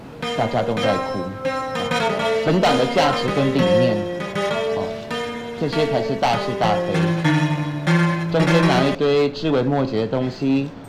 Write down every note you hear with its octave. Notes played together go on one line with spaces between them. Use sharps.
A#3
A#3
C4
C4
A#3
A#3
A3
G3
A3
A#3
C4
A#3
G3
F3
G3
G3
A3
A#3
A3
G3
F3
E3
D3
E3
F3
E3
F3
G3